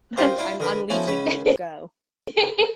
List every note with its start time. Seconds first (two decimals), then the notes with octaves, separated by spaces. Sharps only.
0.17 D#4 F4 G4 A#4 C5
0.38 D4 E4 F4 D5
0.60 D3 A#4 B4
0.90 F3 B3 C#4 E4 F#4 A4
1.07 C#2 C#3 C#4 B4 B5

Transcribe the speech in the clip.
I'm, I'm unleashing you. Go.